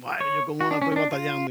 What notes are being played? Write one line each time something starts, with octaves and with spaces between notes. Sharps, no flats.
C#5
F#4
D4
C#4
C#4
D4
F4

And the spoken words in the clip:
bueno, yo con una estoy batallando,